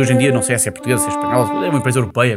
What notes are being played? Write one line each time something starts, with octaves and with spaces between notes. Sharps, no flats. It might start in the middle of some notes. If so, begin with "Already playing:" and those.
Already playing: C4
D4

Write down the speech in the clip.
Hoje em dia não sei se é portuguesa, se é espanhola, é uma empresa europeia